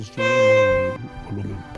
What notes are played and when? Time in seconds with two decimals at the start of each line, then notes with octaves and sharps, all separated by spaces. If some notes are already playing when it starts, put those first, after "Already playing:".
0.19 C5